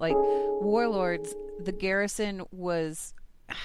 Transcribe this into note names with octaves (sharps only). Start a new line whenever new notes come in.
C#4 D#4 G#4 A4